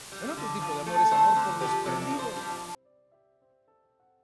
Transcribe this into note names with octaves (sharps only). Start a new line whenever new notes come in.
G3
D3
F3
A3 A4
A4
A3 C5
D3 C5
F3 G4
C3 A4
D5
F3
C5
G3 D4
F4